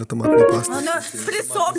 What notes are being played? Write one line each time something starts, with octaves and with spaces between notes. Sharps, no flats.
D#4
A#4
C#5
F4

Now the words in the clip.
на томатную пасту. Она присо-